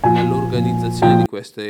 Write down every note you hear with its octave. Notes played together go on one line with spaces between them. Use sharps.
A#2 F3 G#5
A#2 F3
A#2 F3 G5